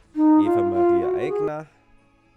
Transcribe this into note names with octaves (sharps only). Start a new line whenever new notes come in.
D#4
F4
F4
F#4
F#4
G#4